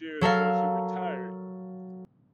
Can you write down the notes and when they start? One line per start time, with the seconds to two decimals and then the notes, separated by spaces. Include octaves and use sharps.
0.21 F#3 A4 A#4 F5